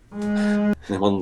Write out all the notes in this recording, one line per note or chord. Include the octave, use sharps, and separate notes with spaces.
G#3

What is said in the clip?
Me